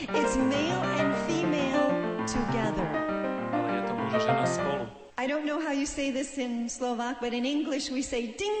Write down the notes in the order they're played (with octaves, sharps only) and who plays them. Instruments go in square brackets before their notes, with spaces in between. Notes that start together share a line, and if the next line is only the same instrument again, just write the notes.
[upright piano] G3
A#4
A#3 C5
A2
C2
C3
G3 D5
C2 D#5
A#3
D3
F3
D#2
D4 D5
F3
A3
A2
D2
C3
D#3
D2
D#4 D#5
G3
C4
A#2
D4 F4
G3
A#3
A2
A3 D#5
C3 F5
F3 D#5
C2 D5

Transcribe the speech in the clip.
it's male and female together. ale je to muž a žena spolu. I don't know how you say this in Slovak, but in English we say ding,